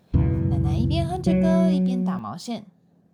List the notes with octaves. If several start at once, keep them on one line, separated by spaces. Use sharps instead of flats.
C#2 F#2 B2 E3
F#3